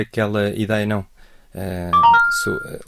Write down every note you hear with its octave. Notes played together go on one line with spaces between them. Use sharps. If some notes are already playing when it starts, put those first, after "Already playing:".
D6
A#5
F6